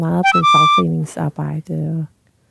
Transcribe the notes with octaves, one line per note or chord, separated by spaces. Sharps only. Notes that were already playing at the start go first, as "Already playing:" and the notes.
G5
E6
D6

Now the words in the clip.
meget på fagforeningsarbejde.